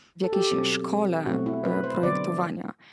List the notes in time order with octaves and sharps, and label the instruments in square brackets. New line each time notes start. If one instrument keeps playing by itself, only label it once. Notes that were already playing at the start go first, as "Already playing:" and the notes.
[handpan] A4
G4
B2 F#3 C4
B2 A3 C4 F#4
E4
B4
C5
D3 F#3 B3 D5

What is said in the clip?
w jakiejś szkole e, projektowania,